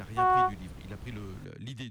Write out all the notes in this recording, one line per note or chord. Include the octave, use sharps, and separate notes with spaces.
F#4